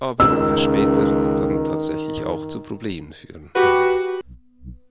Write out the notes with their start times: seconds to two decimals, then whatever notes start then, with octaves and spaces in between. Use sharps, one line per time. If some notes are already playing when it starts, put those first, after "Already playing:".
0.20 C#2 D#3 E6
3.55 F#4 G4 B4